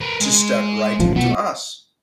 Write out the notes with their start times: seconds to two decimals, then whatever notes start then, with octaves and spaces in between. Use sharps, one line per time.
0.01 A#4 B4
0.21 G#3
0.99 A#1 G#2 F3
1.16 B2 F#3 A3 B3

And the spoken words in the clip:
to start writing to us.